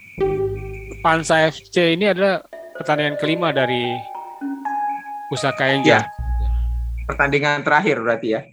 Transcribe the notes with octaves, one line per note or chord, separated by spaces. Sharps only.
G#1 G4
E5
C5
D5
D#5
F#4
D#5
G#5
G5
A#5
C#4
G#5
D#5
G#5
A#1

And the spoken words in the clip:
Pansa FC ini adalah pertandingan kelima dari Pusaka Angel. Ya. Pertandingan terakhir berarti ya?